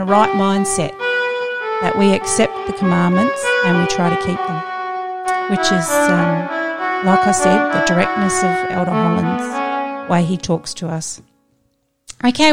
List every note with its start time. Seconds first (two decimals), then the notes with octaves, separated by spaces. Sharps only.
0.08 G4
1.00 B4
1.61 A4
2.21 G4
2.52 G4
2.83 C#5
3.13 C#5
3.43 B4
3.74 G4
4.04 G4
4.35 F#4
5.26 F#4
5.57 E4
5.88 D4
6.18 C#4
6.48 E4
6.79 F#4
7.09 F#4
7.39 D4
7.71 E4
8.00 F#4
8.91 A3
9.23 B3
9.53 C#4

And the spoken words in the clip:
a right mindset that we accept the commandments and we try to keep them, which is, um, like I said, the directness of Elder Holland's way he talks to us. Okay,